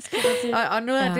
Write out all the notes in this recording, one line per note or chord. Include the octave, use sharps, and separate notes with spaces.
B4